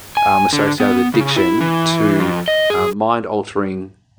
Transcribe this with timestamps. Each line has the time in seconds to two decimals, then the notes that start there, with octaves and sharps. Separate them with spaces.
0.17 G#5
0.53 D3
0.80 B3
1.14 C#3
1.36 E4
1.61 E3
2.20 F2
2.48 D#5
2.70 G#4